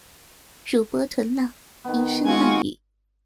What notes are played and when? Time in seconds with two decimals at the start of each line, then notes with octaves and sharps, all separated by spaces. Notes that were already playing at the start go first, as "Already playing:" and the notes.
1.84 D#3 B3
2.25 G#3 C4 F4 F#4 G#5 C#6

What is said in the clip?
乳波臀浪，一声浪语。